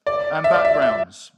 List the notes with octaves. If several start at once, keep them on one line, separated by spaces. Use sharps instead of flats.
D5
E5
D5
E5
E5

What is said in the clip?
and backgrounds.